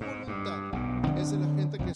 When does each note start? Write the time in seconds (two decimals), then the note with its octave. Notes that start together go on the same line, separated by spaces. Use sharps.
0.01 G#2
0.27 G2
0.73 B1 G2
1.03 D3 C4
1.79 C2 F2 B2